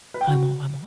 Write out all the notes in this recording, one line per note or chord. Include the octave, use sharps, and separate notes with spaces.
B4
G5
F#4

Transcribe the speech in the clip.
Vraiment, vraiment.